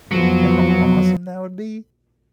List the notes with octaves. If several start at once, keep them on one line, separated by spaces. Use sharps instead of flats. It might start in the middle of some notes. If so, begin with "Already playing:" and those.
F2 F3 F#3 B3